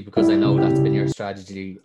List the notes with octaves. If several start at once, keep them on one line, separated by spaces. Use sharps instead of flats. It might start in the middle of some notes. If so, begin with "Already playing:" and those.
G3 E4
C#3
G4
C#3